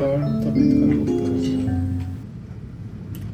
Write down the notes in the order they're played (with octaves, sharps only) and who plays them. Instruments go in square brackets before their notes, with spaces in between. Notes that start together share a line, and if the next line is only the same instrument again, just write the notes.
[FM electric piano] A3 E5
[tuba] D2 [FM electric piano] C4 D4
[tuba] C4 [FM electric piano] F4 G#4
[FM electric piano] F#2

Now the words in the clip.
Fall der Bitcoin-Podcast. Ja.